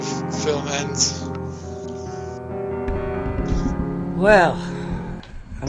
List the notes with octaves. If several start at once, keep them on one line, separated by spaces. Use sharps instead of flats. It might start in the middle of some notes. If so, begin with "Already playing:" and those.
Already playing: C3 D#3 G#3
F2
C3 D#3 G#3
F2
C3 D#3 G#3
F2
C3 D#3 G#3
E2
B2 G3
E2
B2 G3
E2
B2 G3
E2
B2 G3
F#2
C#3 F3 G#3
F#2
C#3 F3 G#3
F#2
C#3 F3 G#3
F#2
C#3 F3 G#3
F1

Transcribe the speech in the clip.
f- film ends. Well, I'm